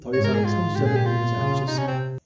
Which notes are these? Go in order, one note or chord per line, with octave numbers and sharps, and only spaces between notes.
G#2 C#5
A#4
G#4
F4
A#2 G4
G#4
G4
F4
C#3
C3 D#4
C#4
C4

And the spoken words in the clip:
더 이상 선지자를 보내지 않으셨습니다.